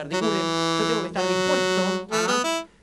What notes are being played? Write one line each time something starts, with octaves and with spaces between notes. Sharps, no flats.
F#3
E3
F#3
A3
B3
E4